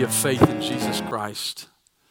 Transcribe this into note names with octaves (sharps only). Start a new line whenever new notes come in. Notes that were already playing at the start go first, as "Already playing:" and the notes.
Already playing: A2 E3 G3
D#2 D3 F#3
B3
E2 C#3 F3 G#3 A#3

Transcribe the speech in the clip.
of faith in Jesus Christ.